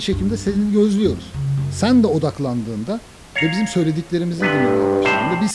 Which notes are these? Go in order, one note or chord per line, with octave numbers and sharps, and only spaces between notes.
G2
G#3
F2
C#3
F#2
C#5 F5 A#5
G2 C3 B3 B4
A2 C3 C5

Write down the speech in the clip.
şekilde seni gözlüyoruz. Sen de odaklandığında ve bizim söylediklerimizi dinlemeye başladığında, biz